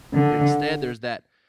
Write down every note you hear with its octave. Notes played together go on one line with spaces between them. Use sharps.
D3